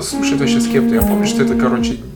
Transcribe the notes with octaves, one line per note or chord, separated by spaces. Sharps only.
C#4
A#3
A#3
G#3
A#3